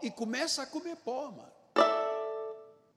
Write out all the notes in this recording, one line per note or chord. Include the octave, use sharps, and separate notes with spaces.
A4 D5 E5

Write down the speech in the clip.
E começa a comer pó, mano.